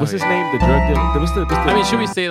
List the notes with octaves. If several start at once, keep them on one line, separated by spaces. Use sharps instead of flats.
D4 B4 G5 B5
C2 F3 E5 A5 A#5
E3 D#6
F3 C4 G4 B4
G3 B3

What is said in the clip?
what's his yeah. name? The drug dealer. What's the? What's the? I mean, should we say